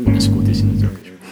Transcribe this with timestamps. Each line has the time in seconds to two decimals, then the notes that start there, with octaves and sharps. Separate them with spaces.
0.06 G1 G#2 A#3 C#4